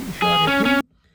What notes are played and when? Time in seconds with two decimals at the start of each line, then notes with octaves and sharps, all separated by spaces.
0.22 G#4
0.47 C#4
0.65 C#4